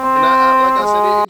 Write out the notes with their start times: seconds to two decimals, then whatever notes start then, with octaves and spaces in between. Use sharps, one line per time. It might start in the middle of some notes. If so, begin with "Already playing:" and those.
Already playing: C4
0.78 G#3